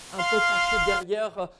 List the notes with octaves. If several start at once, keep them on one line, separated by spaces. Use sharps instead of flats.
F5 C6 F6